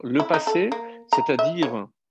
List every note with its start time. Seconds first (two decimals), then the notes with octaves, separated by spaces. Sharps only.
0.20 E4
0.34 D#4
0.47 A4
0.72 A#3
1.13 A#5
1.39 E5
1.63 C#5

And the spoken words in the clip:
Le passé, c'est-à-dire